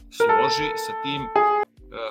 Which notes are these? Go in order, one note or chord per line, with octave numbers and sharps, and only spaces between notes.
A#4
A4
G#4